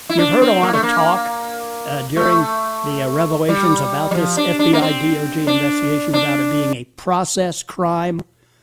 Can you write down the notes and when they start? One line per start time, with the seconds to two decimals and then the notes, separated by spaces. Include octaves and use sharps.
0.09 E4
0.19 D4
0.42 C4
0.63 A#3
0.73 A3
0.83 A#3
2.17 A3
3.49 G3
4.11 G3
4.14 F3
4.37 D4
4.59 D4
4.73 A#3
4.82 C4
5.47 D4
6.14 D4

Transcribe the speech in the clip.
You've heard a lot of talk uh, during the uh, revelations about this FBI DOJ investigation about it being a process crime,